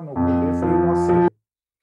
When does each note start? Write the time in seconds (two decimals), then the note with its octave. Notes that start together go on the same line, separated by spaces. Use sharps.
0.16 F2
0.62 F3
1.09 F3